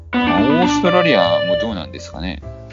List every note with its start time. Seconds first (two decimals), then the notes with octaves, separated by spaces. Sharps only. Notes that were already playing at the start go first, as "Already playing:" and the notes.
0.14 B3
0.27 D4
0.38 D4
0.50 B3
0.62 D4
0.86 D5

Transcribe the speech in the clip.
まあ、オーストラリアもどうなんですかね。